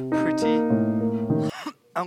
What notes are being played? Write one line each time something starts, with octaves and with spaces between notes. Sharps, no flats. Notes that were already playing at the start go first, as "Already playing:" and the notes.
Already playing: C3
D#4
A#3
A2
A#3
D#3